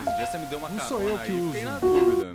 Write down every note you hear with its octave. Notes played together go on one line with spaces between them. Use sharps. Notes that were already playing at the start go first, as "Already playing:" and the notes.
F5
F#4
F4
F#4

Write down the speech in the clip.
Esses dias você me deu uma Não carona sou eu que aí, uso. fiquei na dúvida.